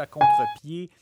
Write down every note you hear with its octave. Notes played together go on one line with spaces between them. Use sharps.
G#5